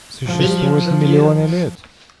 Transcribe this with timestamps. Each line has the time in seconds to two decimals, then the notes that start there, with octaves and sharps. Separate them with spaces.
0.26 F3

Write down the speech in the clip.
существует миллионы лет.